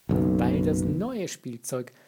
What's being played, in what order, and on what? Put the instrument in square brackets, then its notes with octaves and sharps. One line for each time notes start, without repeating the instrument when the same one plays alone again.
[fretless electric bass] F#1 B1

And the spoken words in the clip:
Weil das neue Spielzeug